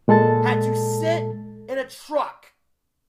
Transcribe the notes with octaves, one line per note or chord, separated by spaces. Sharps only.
A#2 G#3 A4 A5 A6